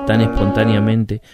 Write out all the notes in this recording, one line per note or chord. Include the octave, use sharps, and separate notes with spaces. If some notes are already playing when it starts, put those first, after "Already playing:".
Already playing: C#4
A#2
C#4
A#2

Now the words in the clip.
tan espontáneamente